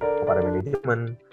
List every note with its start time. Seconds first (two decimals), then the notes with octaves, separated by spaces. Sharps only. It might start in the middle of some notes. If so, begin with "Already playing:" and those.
0.01 D3 A#4 D5
0.27 A#4 D5
0.40 D4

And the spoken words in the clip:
kepada manajemen,